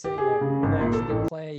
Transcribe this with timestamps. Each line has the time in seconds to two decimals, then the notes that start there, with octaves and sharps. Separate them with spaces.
0.04 G4
0.18 G#4
0.41 C#3
0.63 G#1
0.81 A#2
0.93 A4
1.10 A1